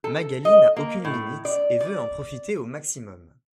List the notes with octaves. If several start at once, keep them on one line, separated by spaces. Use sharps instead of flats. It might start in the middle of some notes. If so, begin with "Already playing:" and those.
A4
D#5
A#3
A2
D5
D5